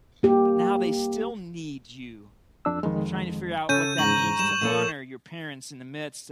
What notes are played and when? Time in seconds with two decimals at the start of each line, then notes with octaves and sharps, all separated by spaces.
0.23 A#3 G4
2.65 F2 D4 E6
2.83 F2 D#3 G#3
3.69 C#3 C#4 A4 G6 D#7
3.98 E2 G#2 A#5 C#6 F#7
4.39 G3 E7
4.61 A#2 A#3 A4 C#5